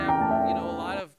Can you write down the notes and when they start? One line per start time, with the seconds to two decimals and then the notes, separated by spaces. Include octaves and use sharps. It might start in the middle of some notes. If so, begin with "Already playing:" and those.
Already playing: E2 C#3 E3 D6 F6 A#6
0.08 G5 A#5
0.20 A3 A5
0.31 E5 G5